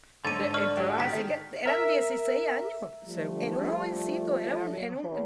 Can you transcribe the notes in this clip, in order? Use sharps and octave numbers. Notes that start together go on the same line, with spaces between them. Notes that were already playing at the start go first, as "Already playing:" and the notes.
G#2 D3 A4 C#5 A6 D#7
D5 C#6 F6
D4 F#4 G4
D#3 B6
A#4 E5
F3 G3 A3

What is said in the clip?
De, entró a la- Así en- que eran 16 años. ¿Seguro? Era un jovencito, era, Era un, bien era un- joven.